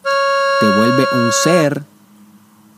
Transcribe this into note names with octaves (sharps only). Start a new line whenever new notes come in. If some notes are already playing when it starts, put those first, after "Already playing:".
C#5 F6